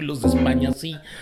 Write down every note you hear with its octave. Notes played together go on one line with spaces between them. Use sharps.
E2 C4